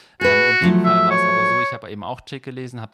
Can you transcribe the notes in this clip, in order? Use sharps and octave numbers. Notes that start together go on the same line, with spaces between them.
F#4 G#4 B4
F3 F#3 A3
E5
C#5